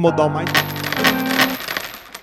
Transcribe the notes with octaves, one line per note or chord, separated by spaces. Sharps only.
G1 D#5 G5 G#5 F6
D3
B2 F#3 A3 C4 G6